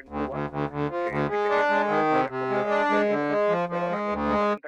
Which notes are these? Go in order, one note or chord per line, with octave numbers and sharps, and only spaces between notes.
D2
D2
D2
D2
F3
D2
G#3
D4
G#3
D#3
C3
C3
G#3
D4
G#3
D3
G#3
F3
F3
G#3
D2
G#3